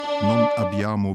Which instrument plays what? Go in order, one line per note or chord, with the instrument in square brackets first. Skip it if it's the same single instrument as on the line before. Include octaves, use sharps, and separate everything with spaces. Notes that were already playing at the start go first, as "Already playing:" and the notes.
Already playing: [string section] D4
[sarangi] D5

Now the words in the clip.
Non abbiamo